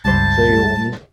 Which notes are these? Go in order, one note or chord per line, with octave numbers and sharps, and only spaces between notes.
G1 C#2 G3 E4 C5 A5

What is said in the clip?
所以我们